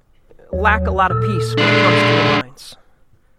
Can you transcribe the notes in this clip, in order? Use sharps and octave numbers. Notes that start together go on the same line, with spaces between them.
D#2 F#3
A#2 A4
G#3 D4